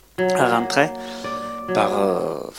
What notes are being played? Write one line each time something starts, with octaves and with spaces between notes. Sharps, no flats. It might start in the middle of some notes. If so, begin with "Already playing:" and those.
F#3
A#3
D5
F#3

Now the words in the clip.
à rentrer par, euh,